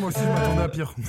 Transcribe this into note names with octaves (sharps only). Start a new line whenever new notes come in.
C#3 A3
D#2 A3